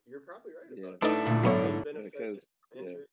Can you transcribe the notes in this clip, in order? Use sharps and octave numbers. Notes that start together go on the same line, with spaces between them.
A2 A3 D4 D#4 A4 B4
D2 A#2
G#2 D3 F#3 B3 E4 C#5